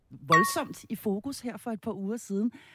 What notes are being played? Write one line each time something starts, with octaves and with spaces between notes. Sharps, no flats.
C#6 A#6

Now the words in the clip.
voldsomt i fokus her for et par uger siden.